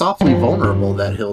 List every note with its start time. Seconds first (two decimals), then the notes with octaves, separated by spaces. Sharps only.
0.21 G3
0.26 G2 F3
0.64 G2